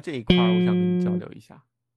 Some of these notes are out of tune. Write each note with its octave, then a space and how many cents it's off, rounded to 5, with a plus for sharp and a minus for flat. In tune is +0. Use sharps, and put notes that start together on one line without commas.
F3 +45